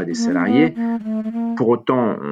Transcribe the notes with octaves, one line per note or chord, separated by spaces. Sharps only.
B3
A#3
C#4
C4
B3
A#3
G#3
A3
A3
A#3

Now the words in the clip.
et des salariés. Pour autant,